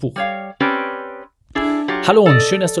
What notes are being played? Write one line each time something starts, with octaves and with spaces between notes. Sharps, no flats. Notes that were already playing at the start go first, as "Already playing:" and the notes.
G3 C#5 F5
C4 C#4 G4 B4 D5
D4 E4 G#4
F#3 F4 G4
A4 D5 D#5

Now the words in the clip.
Buch. Hallo und schön, dass du